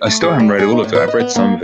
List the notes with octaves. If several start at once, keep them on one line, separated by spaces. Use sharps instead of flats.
A3
G#4
G3
G#4
D#4
A2
B4
D#5
B3
A#3